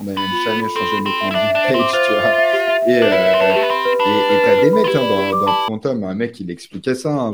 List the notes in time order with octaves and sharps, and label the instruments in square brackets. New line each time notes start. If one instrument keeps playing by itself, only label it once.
[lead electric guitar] B3 [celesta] B5
[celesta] F4
A4
B5
[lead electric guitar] C4 [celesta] A4
[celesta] B5
[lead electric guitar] C4 [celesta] A4
[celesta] E5
[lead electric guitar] E4
[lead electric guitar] D4 [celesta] E5
[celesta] E5
[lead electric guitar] D4
[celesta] C5
[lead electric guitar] C4
[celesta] D6
[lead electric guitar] F4 [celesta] C5
[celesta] D6
E5
E5
G4
E5
E5
B4
[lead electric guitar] D4
[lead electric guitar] E4 [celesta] E5
[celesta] E5
[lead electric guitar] C4
[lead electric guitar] D4 [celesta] B4
[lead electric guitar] G3
[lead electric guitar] A3 [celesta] G4
[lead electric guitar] B3
[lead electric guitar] C4 [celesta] B5
[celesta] B4
[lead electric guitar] D4 [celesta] B5
[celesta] B4
B4
B4
B4
B5
[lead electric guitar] F4
[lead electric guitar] E4 [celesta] G4
[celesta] D5
G4
D6
[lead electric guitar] E4 [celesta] A5